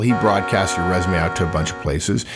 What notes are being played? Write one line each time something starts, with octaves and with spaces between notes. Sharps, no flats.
B3 C#4 F#4 A#4